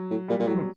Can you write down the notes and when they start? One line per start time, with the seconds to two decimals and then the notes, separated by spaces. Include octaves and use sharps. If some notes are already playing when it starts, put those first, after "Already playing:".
Already playing: F#3
0.10 A2
0.28 A#2 G3
0.40 A#2
0.47 A2 F#3